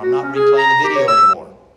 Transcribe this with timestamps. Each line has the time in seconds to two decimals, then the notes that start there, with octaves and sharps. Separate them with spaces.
0.02 F#4
0.22 C#4
0.35 G#4
0.58 A#5
0.84 G4
0.96 C#5
1.08 E6